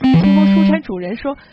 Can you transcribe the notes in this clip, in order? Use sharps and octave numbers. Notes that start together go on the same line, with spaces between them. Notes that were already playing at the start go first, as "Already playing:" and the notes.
C4
E3
G3